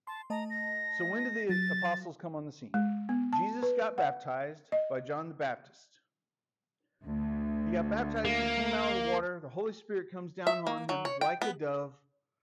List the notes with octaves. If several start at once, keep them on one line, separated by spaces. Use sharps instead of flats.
A5 C6
A3 D#5 A5 A#5
A#6
F#3 A6 A#6
G#3
B3
A5
B4
F#5
D#5
D2
A#3
E5
A#3
F#3
C#5
G5
B3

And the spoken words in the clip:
So when did the apostles come on the scene? Jesus got baptized by John the Baptist. He got baptized, he came out of the water, the Holy Spirit comes down on him like a dove.